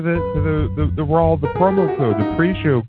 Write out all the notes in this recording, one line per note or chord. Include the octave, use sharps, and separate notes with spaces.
F#2 B4
F#2
F#2
F2
F2
F#2
A#4
G#4
G4
G4
F#4
F4
E4
D#4
F#2
G2